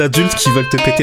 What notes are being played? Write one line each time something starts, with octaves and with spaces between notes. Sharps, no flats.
A3
C5
D#4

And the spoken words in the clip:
adultes qui veulent te péter